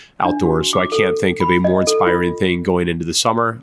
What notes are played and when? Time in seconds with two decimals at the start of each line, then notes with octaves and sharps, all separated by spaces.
0.25 D4
0.46 F#4
0.73 D6
0.92 A4
1.40 B5
1.64 D#5
1.87 A4
2.07 F4